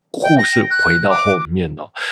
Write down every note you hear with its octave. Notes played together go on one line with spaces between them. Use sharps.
G5
A#6
F#6
D6